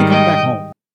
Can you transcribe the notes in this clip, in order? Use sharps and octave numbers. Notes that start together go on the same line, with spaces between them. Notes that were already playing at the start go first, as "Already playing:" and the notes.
Already playing: G#2 D#3 G3
D#5 G5